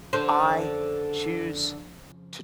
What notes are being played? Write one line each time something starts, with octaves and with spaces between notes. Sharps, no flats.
D3 C5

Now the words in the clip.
I choose to